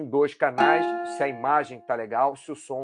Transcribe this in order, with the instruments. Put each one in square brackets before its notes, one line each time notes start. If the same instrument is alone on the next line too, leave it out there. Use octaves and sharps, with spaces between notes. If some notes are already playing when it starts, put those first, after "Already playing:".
[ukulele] F4 G#5